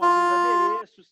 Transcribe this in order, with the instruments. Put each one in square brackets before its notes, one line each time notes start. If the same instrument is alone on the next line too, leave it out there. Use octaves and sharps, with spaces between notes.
[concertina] F4